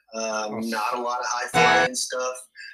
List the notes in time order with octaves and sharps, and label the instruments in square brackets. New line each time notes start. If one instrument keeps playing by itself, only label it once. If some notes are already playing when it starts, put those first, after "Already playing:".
[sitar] E2 E3 A#3 [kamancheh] F#5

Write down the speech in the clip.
Um, not a lot of high flying stuff.